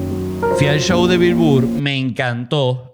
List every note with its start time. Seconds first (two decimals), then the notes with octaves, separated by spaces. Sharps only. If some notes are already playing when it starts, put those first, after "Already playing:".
Already playing: F#1 F#2 D#3
0.11 F#3
0.42 A#4
0.51 F3 C5
0.90 A#1
1.29 A#2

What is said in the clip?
fui al show de Bill Burr, me encantó.